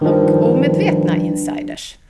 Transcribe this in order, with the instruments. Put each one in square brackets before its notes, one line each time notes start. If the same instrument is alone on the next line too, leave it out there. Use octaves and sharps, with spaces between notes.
[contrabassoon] G2 [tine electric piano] D#3 F3